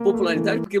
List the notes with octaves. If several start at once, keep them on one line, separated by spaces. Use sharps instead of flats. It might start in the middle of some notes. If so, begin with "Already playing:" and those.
Already playing: A#3
A3
E3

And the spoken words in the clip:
popularidade, porque